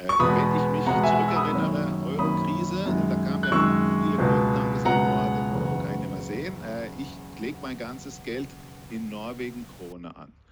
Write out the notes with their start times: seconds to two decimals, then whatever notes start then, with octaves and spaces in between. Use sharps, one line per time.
0.09 C#6
0.20 E2 B2 G#3 B3 B5 D#6
0.86 E2 B2 G#3 B3 F#5 A#5
1.03 E5 G#5
1.28 E6
1.36 B5 D#6
1.53 F#2 D#3 A#3 C#4
2.19 F#2 D#3 A#3 C#4 B5 D#6
2.86 F#2 D#3 G#3
3.43 F#6
3.52 F#2 D#3 G#3 C#6 E6
4.18 C#2 B2 G#3 B3
4.85 C#2 B2 G#3 B3 F#5 A#5
5.52 F#1 E2 C#3